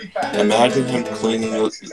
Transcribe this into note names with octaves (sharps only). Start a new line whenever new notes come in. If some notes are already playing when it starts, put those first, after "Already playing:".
C#4
G#2 G#3 B3
A3 C#4
E3 G#3 B3
A3
G#2 A3
E3 A3